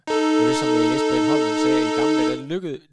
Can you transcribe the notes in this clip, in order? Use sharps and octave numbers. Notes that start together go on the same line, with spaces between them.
D#4 A4